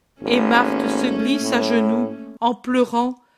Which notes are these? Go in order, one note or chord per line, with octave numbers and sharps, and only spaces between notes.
G#1 A3 A#3 C#4
A2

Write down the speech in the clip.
Et Marthe se glisse à genoux, en pleurant,